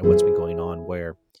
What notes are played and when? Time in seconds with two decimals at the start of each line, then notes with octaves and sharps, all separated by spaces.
0.03 E4 G#4 A4 C5